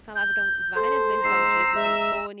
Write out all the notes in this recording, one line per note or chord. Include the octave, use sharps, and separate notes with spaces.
G6
A4 C5
G#2 A#5 E6 C7
G#3 E5